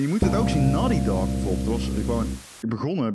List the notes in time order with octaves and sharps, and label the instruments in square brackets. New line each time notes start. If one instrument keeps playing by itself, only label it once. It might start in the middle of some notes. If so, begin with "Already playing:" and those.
[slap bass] C2 A#2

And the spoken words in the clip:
je moet het ook zien. Naughty Dog bijvoorbeeld was gewoon begonnen,